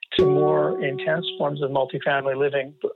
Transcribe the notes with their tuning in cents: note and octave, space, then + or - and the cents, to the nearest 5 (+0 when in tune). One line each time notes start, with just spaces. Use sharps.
F#4 +20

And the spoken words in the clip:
to more intense forms of multifamily living,